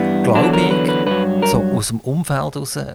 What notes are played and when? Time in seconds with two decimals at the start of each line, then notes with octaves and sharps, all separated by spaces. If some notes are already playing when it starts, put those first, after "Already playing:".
Already playing: G2 E3 G3 B3
0.35 E2 D3 F#3 D4
0.53 A#4
0.71 B4
0.89 B4
1.06 G2 F#3 B4
1.42 A#4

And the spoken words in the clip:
glaube ich, so aus dem Umfeld heraus,